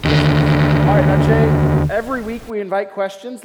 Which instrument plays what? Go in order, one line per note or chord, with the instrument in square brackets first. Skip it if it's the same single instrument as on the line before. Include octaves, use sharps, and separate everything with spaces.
[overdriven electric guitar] D#2 D3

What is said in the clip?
Christmas. All right, now, Jay, every week we invite questions.